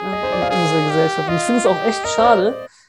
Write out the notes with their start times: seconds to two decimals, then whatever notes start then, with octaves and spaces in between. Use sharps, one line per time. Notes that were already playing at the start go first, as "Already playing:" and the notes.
Already playing: G#4
0.12 D#5
0.23 C5
0.32 D5
0.42 F5
0.51 G#4
0.90 G4
1.28 F4 D#5
1.66 G4
2.04 A#4 D#5
2.19 C5
2.24 D5